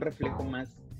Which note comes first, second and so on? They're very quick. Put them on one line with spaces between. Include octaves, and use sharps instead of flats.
A2 C#3 E2 F3